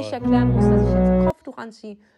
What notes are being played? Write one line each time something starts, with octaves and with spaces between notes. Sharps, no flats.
B1 B2 B3
G#3
F#3